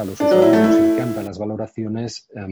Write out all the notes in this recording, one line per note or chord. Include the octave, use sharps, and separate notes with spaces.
D4
F#3
E4
A3
E4